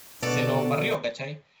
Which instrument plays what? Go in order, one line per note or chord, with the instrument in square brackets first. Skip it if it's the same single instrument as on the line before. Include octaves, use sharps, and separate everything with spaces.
[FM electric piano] B2 F#4 [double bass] D3 D4 [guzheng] A4 D5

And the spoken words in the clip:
se lo barrió, ¿cachai?